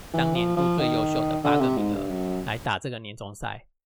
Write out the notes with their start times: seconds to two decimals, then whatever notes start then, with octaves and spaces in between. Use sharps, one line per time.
0.14 E3
0.35 F3
0.56 F3
0.79 D#3
1.44 D3
1.60 C3
1.77 G#2
1.94 G2
2.10 F#2